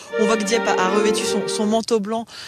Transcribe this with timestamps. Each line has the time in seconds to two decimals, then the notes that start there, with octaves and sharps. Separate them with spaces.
0.10 G3 A#3 C#4 A#4 D5
0.46 G4 A#4
0.82 F4 A4
1.18 G4 A#4